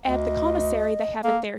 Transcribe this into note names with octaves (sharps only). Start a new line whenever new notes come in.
D2 D#5
A#3 A4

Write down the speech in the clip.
at the commissary, they have it there